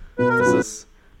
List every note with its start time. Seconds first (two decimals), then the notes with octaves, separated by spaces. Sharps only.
0.18 B2 B4
0.29 A#4
0.40 B4
0.45 F#3 C#4 F4